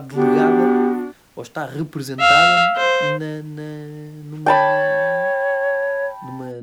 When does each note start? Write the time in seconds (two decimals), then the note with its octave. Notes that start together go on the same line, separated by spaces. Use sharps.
0.16 B3 D4 F#4 G4
2.20 E5 F5
2.76 C5
4.46 C#5 G5 A5 B5